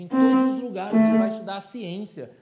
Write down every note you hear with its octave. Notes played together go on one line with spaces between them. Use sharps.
C4
A3